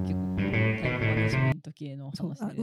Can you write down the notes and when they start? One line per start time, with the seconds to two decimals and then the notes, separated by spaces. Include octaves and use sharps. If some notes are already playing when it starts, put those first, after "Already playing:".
Already playing: F#2
0.38 G2
0.53 A2
0.85 B2
1.01 A2
1.16 A2
1.33 C3